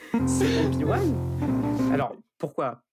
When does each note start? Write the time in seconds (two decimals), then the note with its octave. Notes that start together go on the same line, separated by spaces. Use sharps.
0.14 A#3
0.19 F2 C3 C4
0.83 F2 C3
1.42 D4
1.47 C2 A#2 C4
1.63 D4
1.79 C4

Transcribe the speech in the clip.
c'est Obi-Wan alors pourquoi?